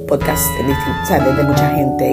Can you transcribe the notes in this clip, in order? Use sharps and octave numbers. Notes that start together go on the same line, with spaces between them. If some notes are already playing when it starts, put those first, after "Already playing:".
D1 C#3 E3 B5
D#2 A5
F2 E3
E4 E5 G#5 F6
B2 D3 C4